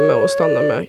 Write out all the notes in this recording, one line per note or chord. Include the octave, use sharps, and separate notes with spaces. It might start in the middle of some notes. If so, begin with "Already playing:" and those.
Already playing: C#5
D5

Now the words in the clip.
med att stanna med,